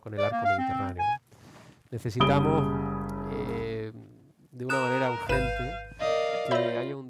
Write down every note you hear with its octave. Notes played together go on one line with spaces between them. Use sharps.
D5
A#3
F5
C4
G#5
F#1 C#3 G3 D#6 D7 G7
A#4 D#6 F#6 E7
G#1 B4 F5 G6 D#7 E7
A#4 D5 D#5 F5
F4 C#5 D5 E5 B5 G6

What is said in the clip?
con el arco mediterráneo. Necesitamos de una manera urgente que haya un